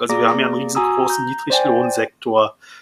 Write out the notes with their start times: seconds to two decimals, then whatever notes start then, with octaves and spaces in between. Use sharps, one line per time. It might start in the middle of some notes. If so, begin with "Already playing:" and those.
0.09 A#3 G#4 D5 A#5 D6 A#6
0.75 F#4 G#5 A#5 D#6 E6
1.09 A#5 G6
1.50 C5 D5 G5 G#5